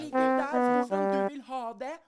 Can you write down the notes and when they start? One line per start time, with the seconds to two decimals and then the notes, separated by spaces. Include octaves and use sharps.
0.14 C4
0.53 B3
0.92 G3